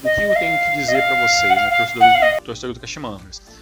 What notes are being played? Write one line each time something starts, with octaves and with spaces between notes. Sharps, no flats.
D#5
D#5
F5
D#5
F5
F#5
F5
F5
F#5
F5
D#5